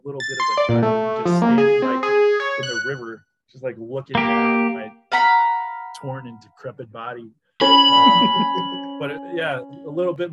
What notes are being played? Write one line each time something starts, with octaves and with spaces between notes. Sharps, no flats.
A6
C6
D5
A#2
A3
F3
A#3
G#4
C4
G#4
C#5
F#6
A#3 G4
F5 F#5 A#5 B5
C#4 C#5 B5